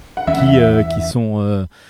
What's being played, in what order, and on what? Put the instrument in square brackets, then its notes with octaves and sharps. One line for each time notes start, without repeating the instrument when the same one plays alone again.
[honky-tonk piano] F#5
[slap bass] E2 E3 C#4 [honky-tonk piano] E5